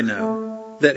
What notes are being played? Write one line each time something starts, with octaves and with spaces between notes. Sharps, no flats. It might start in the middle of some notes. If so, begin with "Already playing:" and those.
A3